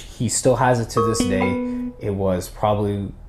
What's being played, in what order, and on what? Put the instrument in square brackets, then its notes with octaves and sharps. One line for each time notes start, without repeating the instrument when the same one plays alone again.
[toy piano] A#4 C#6
[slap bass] B3
[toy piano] B4 G5 B5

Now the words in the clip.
he still has it to this day. It was probably